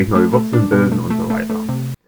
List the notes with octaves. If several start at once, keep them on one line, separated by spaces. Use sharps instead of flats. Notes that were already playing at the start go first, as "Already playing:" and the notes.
A3
A3
D4
B2
A3
A3
A3
A3
C3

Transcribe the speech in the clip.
ich neue Wurzeln bilden und so weiter.